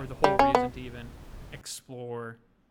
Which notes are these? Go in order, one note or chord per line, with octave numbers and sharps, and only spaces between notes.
G3
C#4
B3